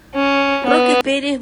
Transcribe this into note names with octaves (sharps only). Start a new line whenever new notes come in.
C#4
B3